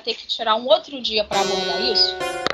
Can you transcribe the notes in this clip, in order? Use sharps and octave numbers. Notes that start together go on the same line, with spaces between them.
F#3 G4 D#5
F4 C5 C#5 F#5